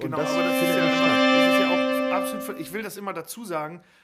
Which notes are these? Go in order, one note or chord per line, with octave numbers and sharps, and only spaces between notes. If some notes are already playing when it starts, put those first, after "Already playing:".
C4 C5 D5